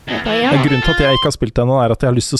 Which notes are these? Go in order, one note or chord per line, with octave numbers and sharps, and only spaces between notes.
E2
E3
B2
A4
F4
C6